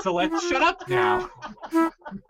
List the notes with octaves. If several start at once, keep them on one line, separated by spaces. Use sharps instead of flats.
D#4
E4
F4
F#4
E4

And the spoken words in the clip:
So let's shut up now.